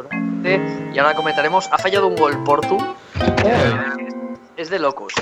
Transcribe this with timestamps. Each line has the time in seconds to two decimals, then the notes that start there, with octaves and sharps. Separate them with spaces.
0.11 F3 A3 C#4
0.46 D#3 C#4 G#4
1.05 G5
1.79 E5
1.95 A4
2.17 E4
2.32 C3
2.49 G4
2.63 C4
2.79 F#4
3.21 A#3 B3 F4 G4 C5 D#5 F#5